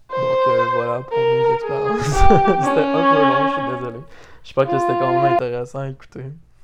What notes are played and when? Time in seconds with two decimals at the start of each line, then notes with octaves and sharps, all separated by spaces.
0.11 C5
1.12 A#4
1.63 G#4
2.13 G4
2.63 C#4
4.67 F4